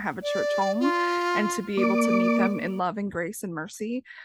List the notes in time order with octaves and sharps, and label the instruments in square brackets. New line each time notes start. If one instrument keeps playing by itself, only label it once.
[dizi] D5
F4
[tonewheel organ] A#3 D6 [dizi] D5